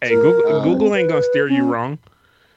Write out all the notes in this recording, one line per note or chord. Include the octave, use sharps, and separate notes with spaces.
A#4
C4
B4
C#4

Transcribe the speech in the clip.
Hey, Google uh, Google ain't gonna steer you wrong.